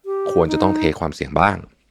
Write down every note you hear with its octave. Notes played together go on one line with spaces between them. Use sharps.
G4
D#4